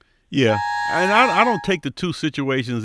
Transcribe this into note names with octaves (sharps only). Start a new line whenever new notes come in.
G#5 A#5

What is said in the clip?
Yeah. And I, I don't take the two situations